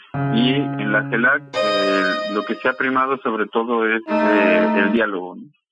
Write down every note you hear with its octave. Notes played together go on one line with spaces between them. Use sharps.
C#3
C5 D#5
A3 D#4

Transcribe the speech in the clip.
y en la CELAC eh, lo que se ha primado sobre todo es eh, el diálogo.